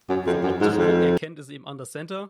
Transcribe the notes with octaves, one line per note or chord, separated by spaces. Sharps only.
F#2
F2
F#2
G#2
F2